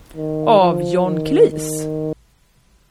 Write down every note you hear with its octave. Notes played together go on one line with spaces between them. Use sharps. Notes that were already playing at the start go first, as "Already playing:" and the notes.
D#3
F3
D#3
D#3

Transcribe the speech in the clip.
av John Cleese.